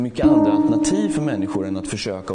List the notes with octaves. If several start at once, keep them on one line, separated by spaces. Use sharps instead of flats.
D4 D#4